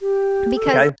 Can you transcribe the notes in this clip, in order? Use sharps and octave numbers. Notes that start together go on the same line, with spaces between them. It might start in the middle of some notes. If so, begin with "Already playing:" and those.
G4
A4